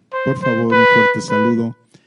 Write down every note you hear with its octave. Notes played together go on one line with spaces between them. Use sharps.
C5
C5
B4
B4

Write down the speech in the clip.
por favor, un fuerte saludo